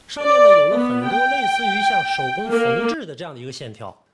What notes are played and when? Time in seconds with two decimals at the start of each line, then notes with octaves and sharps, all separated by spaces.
0.21 D5
0.75 B3
1.09 G5
2.49 A#3